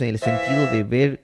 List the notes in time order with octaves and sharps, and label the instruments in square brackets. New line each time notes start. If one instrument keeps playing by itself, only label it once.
[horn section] E3 E5 [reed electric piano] C5 F5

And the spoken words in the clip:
en el sentido de ver